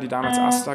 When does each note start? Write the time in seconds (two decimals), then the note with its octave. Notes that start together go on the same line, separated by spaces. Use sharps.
0.24 B3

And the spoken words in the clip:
die damals Asta